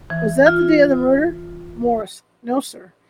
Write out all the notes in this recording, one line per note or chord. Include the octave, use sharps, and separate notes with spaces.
E3
F4